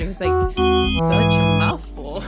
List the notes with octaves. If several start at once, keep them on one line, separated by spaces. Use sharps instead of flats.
E2 F#4
D#2 G#3 C4 F#4
E3
G#2 G#3